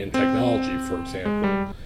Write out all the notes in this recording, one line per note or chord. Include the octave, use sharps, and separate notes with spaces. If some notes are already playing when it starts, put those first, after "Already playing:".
C4
G#3
G3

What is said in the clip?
and technology, for example,